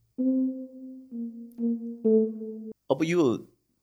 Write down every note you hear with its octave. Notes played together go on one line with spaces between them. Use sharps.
C4
A#3
A#3
A3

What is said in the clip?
अब यो